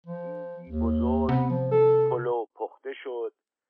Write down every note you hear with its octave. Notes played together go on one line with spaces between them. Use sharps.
F3
D#2
C3 B3
F3
A4